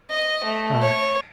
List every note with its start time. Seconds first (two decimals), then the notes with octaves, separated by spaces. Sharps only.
0.10 D#5
0.44 A3
0.81 C#5